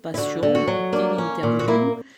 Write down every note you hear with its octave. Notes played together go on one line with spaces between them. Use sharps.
E4
D3 F#4
D3
F#4
F#3
A#3 D4
C#4
A#2
F#4
A#3 E4